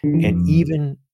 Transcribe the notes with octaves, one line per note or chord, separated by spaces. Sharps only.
D3
E3
F2
F2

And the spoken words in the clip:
And even